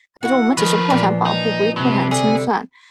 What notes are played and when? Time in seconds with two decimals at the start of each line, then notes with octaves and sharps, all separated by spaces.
0.23 E4 F#4 F#5
0.57 D#3 F3 A#4 B4
0.90 A#2 E3 D4
1.26 D#4
1.76 G2 C3
2.11 D3 G3 G#4